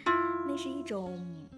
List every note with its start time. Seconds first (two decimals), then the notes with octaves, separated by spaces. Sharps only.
0.06 E4 F4